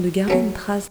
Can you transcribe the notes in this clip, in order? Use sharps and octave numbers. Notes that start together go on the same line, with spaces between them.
F#3 A3 C#4 F#4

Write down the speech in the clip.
de garder une trace